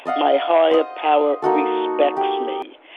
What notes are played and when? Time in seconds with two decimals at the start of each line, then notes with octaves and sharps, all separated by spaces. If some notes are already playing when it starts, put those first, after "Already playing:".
0.05 D5 D#5 F5 F#5
0.71 C5 D#5
1.42 A#3 D#4 F#4 A4
2.17 G4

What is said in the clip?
My higher power respects me.